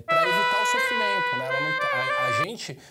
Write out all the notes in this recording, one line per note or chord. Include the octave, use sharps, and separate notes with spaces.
E5
B4
C5
B4
C5
D5
C5
D5